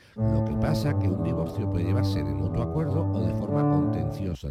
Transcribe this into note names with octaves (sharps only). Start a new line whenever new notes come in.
A2
A2
G2
E2
G2
G2
G2
E2
G2
A2
D3
A2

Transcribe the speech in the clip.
Lo que pasa que un divorcio puede llevarse de mutuo acuerdo o de forma contenciosa.